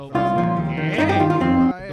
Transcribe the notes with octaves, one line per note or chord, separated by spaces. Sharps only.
C2 F4
A#2 F3
D#2
D#3
G2 D#4
G4
D#3 F4
F4
F2 C4